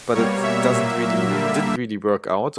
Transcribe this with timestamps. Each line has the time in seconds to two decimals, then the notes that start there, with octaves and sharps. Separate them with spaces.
0.13 B2 G3 A#3 C#5
0.43 E5
0.71 A#2 F#3 A#3
1.29 D3 G3 A#3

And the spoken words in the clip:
but it doesn't really, it didn't really work out.